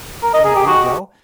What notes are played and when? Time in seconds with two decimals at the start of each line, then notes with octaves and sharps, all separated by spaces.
0.23 A#4
0.34 D#5
0.45 G#4
0.56 G4
0.66 F#4